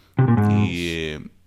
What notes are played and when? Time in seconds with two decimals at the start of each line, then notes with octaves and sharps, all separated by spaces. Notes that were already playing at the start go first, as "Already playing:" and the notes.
0.19 C3
0.28 A#2
0.37 G#2